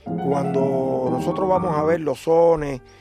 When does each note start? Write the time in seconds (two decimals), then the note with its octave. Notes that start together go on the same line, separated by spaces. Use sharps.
0.06 A2 F3 G#3 F5
0.18 F#5
0.31 F5
0.44 E5
0.56 C2 B2 G#3 E5
1.06 D#2 D#3 G3 G5
1.31 C#6
1.55 F#2 D#3 G3 D6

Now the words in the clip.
cuando nosotros vamos a ver los sones